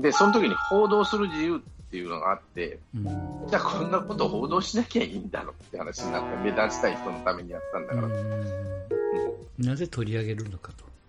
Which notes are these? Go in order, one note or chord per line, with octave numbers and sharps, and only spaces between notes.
G#5 A5 D6 E6 F6
C#3 F3 D4 D#4 F5 F#5
F3 G#4 A4 B4 C#5
F3 G3 G#3 B4 D5
D3 D#3 G3 G#3 D#4 F#4
D#4
B2 D3 A3 E4
B3 D#4 F#4
C#5
F4 G#4 A#4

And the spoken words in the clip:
で、その時に報道する自由っていうのがあって、うん。じゃあこんなことを報道しなきゃいいんだろうって話になって、目立ちたい人のためにやったんだから、うんうんなぜ取り上げるのかと。